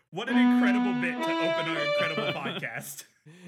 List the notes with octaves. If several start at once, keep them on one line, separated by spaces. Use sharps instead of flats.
B3
E4
D5